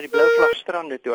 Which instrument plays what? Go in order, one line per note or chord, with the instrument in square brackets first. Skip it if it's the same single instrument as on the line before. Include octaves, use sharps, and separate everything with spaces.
[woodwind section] A#4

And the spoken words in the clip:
die Blou Vlag strande toe.